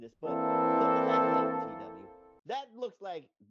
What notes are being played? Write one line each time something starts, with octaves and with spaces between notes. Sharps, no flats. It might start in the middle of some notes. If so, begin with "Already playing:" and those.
E3 A#3 C4 D4 E4 A4